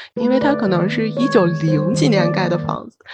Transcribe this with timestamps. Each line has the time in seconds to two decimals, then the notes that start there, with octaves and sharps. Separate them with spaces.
0.17 A3 B4
0.42 D3 D5
0.67 D#3
0.92 B3
1.17 G#3 C#5
1.43 D#3
1.68 G3 C5
1.93 D#3
2.17 A#3 D5
2.42 A#3